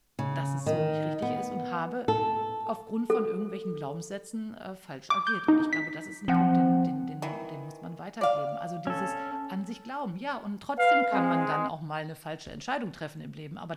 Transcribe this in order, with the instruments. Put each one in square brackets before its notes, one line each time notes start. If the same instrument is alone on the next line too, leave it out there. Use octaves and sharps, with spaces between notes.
[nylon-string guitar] C#3
D#3
B3
A4
[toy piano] A4
[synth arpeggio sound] D6
G6
D#4
B6
[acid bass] F3 [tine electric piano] C4 F#5
[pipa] D#3 E3
D5 F5
[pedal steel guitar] C#4 A4
[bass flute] B4 [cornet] F5
[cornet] G#3 [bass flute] C4